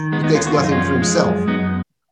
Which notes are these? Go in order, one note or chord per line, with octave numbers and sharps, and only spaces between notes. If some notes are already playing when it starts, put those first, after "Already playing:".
Already playing: D#3
G#3 B3
B3 D#4
D#2 C#4 F4
F#4
F#2 F4
D#4
C#4 F4
F3
G#3
F#2
F#2 B3 D#4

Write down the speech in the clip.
He takes nothing for himself.